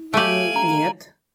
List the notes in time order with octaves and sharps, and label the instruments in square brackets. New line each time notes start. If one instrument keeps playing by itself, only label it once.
[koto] A3 G4 [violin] F5 G#5 [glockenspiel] D7 F#7
[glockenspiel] A#5